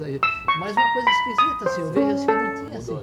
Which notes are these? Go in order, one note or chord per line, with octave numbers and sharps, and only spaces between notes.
E6
C#6
A#5
B5
D#6
C5
C#4
A4